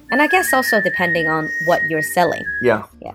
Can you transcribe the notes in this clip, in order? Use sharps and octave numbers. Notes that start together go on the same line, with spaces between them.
A6
G#6
A#6
A6
A#6
A#6
A6
G#6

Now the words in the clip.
And I guess also depending on what you're selling. Yeah, Yeah.